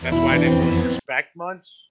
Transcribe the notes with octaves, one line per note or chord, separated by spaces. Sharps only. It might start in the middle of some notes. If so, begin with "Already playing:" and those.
Already playing: E2
B2 E4
E3 D4
C4
F2
B3
F2
B3